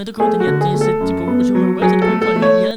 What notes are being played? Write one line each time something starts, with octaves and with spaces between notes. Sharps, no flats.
A3 G#4
F#4
D3
G#4
A3
A4
F#2
B3
F#3
F#3 G#4
A4
A3
A4
A3
C#5